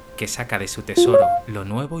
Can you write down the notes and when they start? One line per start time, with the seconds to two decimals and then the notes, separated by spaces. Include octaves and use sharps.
0.97 F4
1.06 F#4
1.14 C#5
1.22 F5